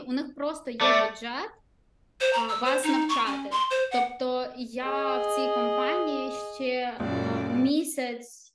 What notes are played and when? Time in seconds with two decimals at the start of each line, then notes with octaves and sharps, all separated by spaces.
0.81 A3 D5
2.21 C5
2.33 A#5
2.49 E6
2.65 C5
2.83 D#4
3.09 C#6
3.26 C#4
3.51 C6
3.71 C5
3.91 F#5
4.84 G#4 D#5
7.00 C#2 F#2 A#2 D5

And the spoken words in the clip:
у них просто є бюджет а, вас навчати. Тобто я в цій компанії ще е, місяць